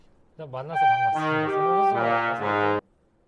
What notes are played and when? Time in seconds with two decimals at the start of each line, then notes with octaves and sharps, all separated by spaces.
0.73 G5
1.15 D#3
1.47 G4
1.93 A#2
2.39 G#2